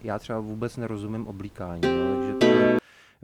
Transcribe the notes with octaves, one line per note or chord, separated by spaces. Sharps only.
C4 G4
B2 A3 D#4 B5